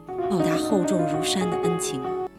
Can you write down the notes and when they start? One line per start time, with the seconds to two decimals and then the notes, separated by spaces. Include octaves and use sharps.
0.08 F#4
0.18 F4
0.24 F#4
0.39 D#4
0.54 D#4
0.69 D4
0.84 D#4
0.99 F4
1.14 F#4
1.41 G#4
1.52 F#4
1.63 G#4
2.04 F#4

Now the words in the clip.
报答厚重如山的恩情，